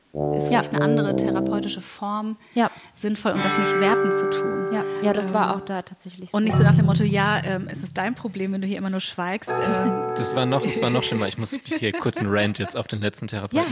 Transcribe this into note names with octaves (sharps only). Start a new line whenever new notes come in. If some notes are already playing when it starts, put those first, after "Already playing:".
D2
D3
C2
D3 G3
G2 C#3 E3
B2 A4 G#5